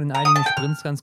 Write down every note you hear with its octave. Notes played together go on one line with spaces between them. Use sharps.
A#5
D#6
A5
G5
F6